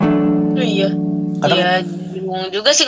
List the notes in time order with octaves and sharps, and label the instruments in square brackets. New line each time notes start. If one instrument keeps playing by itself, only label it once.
[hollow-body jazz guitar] E3 F#3 A3 D4